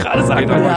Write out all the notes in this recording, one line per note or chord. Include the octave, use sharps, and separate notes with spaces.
C2 A#2 F#3 C5
F3 G#3 D#4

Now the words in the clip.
gerade sagen Ey, da, ja.